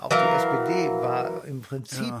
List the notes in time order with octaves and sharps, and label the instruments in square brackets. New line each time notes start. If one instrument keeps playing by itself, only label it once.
[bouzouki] E3 F#3 A#4 F5